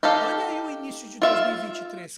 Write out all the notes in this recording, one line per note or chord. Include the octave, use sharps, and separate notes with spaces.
D#4 G4 A4 F5
F4 E5 F5